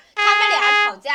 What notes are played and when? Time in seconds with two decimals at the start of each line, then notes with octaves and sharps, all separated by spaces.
0.18 G#4
0.61 G#4